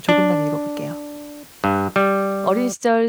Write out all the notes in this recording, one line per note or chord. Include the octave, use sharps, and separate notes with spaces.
D4
G2
G3